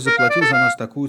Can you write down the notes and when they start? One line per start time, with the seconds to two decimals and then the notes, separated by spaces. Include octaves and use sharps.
0.07 A#4
0.18 F5
0.29 D5
0.41 A4
0.52 F5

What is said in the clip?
заплатил за нас такую